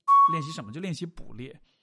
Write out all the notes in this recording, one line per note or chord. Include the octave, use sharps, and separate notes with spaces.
C#6